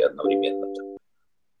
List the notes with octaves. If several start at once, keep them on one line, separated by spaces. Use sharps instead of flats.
D4 G4 B4 F5